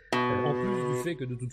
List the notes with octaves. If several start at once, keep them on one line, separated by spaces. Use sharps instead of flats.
B2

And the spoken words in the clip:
Euh, en plus du fait que de toute